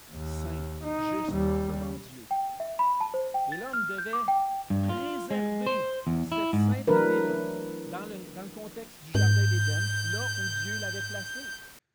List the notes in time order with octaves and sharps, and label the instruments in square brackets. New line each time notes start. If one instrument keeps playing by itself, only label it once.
[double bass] D#2
D#4
D#2 G3
[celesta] G5
E5
B5
A5
C5
G5
A6
F6
G6
D6
G5
[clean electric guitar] G2
F4
G#3
C5
E2
E4
G#2
[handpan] E3 F#3 A3 D4 A#4 B4
[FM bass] G#2 [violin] G6